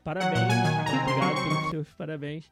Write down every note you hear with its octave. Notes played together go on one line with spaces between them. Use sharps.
F#3 F#5
A#2 F#5
A#2 G#5
D#3 G#5
D#3
A#5
C4
C3 C6
F#3 C#6
C4 C#6
D#3 C#6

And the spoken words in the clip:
Parabéns. Então, obrigado pelos seus parabéns.